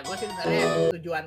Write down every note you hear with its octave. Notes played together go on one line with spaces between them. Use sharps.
F#5 B5 C#6
F#5
A#5
E2
E4 F#4 G#4 D5 D#5
E3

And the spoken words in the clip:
gue sih sebenarnya tujuan